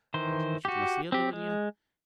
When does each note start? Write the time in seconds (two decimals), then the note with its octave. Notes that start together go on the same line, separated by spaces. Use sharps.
0.14 D#3 E3 C5
0.65 F#4 G4
1.12 C4 G4
1.33 G#3